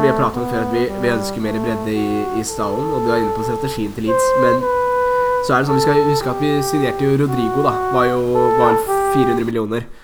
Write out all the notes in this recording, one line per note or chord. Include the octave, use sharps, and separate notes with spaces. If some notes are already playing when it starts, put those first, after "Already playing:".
Already playing: A3
B3
G3
A3
F#4
A4
C5
B4
A4
G4
F#4
A4
G4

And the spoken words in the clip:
Vi har pratet om før at vi, vi ønsker mer bredde i, i stallen, og du er inne på strategien til Leeds, men så er det sånn, Vi skal huske at vi signerte jo Rodrigo, da. Var jo var vel 400 millioner.